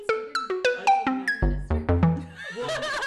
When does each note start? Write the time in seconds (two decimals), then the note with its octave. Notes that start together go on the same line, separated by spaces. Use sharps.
0.09 A4
0.35 E6
0.50 F#4
0.65 B4
0.87 G5
1.07 C4
1.28 G#6
1.42 G1
1.70 D#2
1.89 F2
2.03 E3